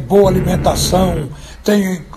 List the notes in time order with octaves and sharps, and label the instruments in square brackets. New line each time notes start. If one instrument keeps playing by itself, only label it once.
[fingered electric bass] E1 D2 C#3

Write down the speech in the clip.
boa alimentação, têm